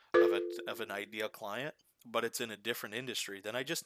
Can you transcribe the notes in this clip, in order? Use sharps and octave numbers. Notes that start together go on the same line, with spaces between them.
F4 A4 B4 D6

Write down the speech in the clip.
of a of an ideal client, but it's in a different industry, then I just